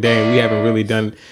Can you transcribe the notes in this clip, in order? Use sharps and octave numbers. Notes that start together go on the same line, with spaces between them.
E4 D5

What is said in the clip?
day. We haven't really done